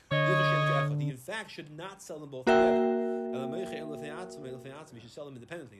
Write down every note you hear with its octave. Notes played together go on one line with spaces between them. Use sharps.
D3 C#5 D#5
A#3 F#4 A#4 E5 G5